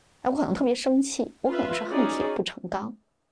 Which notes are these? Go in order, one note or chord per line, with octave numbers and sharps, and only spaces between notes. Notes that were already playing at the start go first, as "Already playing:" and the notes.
F4 B4 E5
C#4 D#4 F#4 G#4 D5